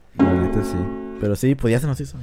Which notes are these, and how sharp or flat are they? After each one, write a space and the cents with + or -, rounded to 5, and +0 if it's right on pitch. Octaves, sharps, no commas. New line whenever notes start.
A3 +10 C#4 -45 F#4 +0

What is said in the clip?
la neta sí. Pero sí, pues ya se nos hizo.